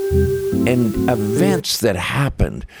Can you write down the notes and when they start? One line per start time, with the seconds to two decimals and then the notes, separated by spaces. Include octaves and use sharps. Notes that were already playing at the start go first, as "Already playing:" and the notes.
Already playing: G4
0.11 E2 C3 G3
0.52 G2 F#3 A3 C4 E4
0.94 G2 F#3 A3 C4 F#4
1.15 G4
1.35 C3 G3 D4 A4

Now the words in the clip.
and events that happened.